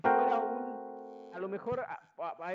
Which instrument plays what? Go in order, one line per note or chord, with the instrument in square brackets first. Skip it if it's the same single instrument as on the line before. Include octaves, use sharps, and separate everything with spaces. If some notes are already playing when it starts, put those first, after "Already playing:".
[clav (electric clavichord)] A3 C4 F#4 A#4 F5 G5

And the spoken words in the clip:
fuera un, a lo mejor a,